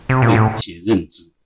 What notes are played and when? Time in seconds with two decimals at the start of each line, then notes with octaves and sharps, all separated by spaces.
0.09 C3
0.22 A#2
0.35 A2